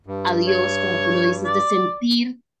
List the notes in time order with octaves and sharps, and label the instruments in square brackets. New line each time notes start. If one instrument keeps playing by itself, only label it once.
[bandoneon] G2
[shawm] C#5
D5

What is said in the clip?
a Dios, como tú lo dices, de sentir